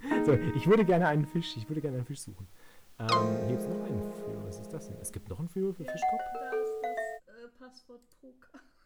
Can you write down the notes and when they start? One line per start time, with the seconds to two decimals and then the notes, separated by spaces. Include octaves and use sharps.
0.11 A#3 D#4 G#4
3.09 D#3 F3 G#3 A3 C6 D#6
5.88 D#5
6.02 F#5
6.19 C5
6.35 A#4
6.52 A4
6.84 F5
6.97 E5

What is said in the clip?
So, ich würde gerne einen Fisch, ich würde gerne einen Fisch suchen. Ähm, hier gibt es noch einen Freeroll. Was ist das denn? Es gibt noch einen Freeroll für ja, Fischkopf? Da ist das äh, Passwort Poker.